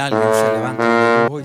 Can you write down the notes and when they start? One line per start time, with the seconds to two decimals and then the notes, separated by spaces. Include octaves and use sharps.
0.11 A2
0.79 A#2